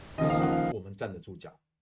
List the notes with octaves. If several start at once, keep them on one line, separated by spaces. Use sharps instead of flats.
D#2 C#3 F3 A#3 D#5
F5
F#5
F5